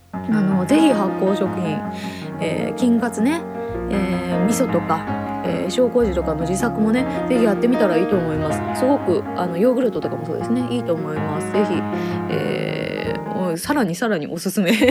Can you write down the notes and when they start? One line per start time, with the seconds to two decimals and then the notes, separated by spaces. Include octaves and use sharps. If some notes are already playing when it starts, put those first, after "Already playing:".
0.14 F#2
0.32 D#3
0.51 F#2
0.70 G#3
0.79 C#4
0.89 F3 D#4
1.08 F3
1.26 F3 D#4
1.46 G#2
1.65 G#3
1.85 F#2
2.03 F#2
2.22 D#3
2.32 C#4
2.41 F#2 D#4
2.60 A#3
2.79 F#2
2.98 A#3
3.18 F#2
3.36 A#3
3.55 A#3
3.74 F3
3.93 F2
4.13 F2
4.31 A#3 D#4
4.50 F2
4.69 G#2
4.88 G#3
5.07 G#2 C#4
5.26 G#3
5.45 F2
5.65 F3
5.84 A#3
6.03 F2
6.21 C#3 D#4
6.41 C#3
6.59 F3 C#4
6.78 A#3
6.97 F2 D#4
7.06 C#4
7.14 F3 D#4
7.35 F3
7.55 A#3
7.73 A#3 D#4
7.92 A#3
8.12 B2
8.31 B2
8.41 D#4
8.50 G#2 F4
8.67 G#3 F4
8.75 D#4
8.88 G#2
9.00 C#4
9.07 G#2
9.25 A#3 C#4
9.45 F#3
9.64 A#3
9.83 F#3
10.02 A#2
10.21 F3
10.41 A#2
10.60 A#2
10.78 A#3
10.97 F#3
11.16 G#2
11.34 F#3
11.54 G#3 D#4
11.73 G#2
11.92 F3
12.11 G#2
12.30 D#3 F#4
12.50 F#3
12.68 D#3
12.87 D#3
12.97 G#4
13.06 G#3 A#4
13.26 G#3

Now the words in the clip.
あのぜひ発酵食品、えー、金カツね、えー、味噌とか、えー、塩麹とかの自作もねぜひやってみたらいいと思います。すごくあのヨーグルトとかもそうですね。いいと思います。ぜひ、えー、さらにさらにおすすめ